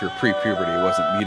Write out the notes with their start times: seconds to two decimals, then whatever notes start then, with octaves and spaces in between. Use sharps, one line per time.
0.24 D5
0.56 E5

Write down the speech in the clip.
you're pre-puberty, it wasn't you